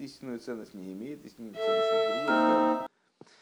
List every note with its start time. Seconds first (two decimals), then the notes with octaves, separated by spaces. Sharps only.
1.57 A4 E5
2.28 A#3 C4 D#4 A#5 F6